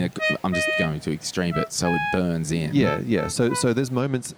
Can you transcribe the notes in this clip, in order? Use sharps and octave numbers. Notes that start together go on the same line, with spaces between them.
D#5
D#5
E5
G#5
A4
A4
B4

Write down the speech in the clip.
mean, I'm just going to extreme it so it burns in. Yeah, yeah. So, so there's moments